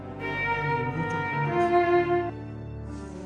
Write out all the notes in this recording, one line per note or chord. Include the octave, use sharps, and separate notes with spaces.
A#4
A#4
F4